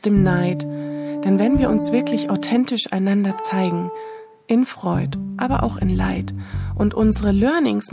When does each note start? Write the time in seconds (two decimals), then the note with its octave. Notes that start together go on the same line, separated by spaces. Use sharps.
0.17 D3 C#4 D4
1.55 E3 D#4
3.30 A4
4.94 C#3
5.14 G3
5.50 A1
5.62 G2
5.81 G#1
6.06 C#4
6.18 G2
6.53 F#1
7.02 B1
7.24 D#1